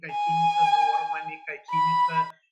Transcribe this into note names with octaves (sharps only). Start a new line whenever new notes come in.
G#5
B5